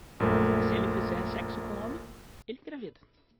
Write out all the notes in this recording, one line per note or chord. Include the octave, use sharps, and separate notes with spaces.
A#1 F#2 A3